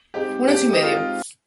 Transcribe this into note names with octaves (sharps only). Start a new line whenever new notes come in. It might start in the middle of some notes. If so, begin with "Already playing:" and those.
G#3 C4 D#4 G4 G5
G4 G5
D#5
G#3 C4 D#4 F4 F5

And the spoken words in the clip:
Un ocho y medio.